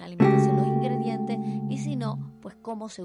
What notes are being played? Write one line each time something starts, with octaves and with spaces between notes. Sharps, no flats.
C#3 G#3 A3 F#4 G4